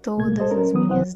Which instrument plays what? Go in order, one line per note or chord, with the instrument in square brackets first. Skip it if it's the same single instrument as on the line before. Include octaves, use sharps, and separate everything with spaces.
[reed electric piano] C2 A#2 A3 A#3 G#6
A4 C5 D#5
C#4 A#4
E3 B3 D#6
C2 E3 C4 C5 F#5